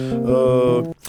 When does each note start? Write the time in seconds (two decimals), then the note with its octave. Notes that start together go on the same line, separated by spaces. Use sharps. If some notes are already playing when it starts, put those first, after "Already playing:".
Already playing: C3
0.11 A#3
0.29 C3
0.48 C3
0.67 E3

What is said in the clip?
Euh,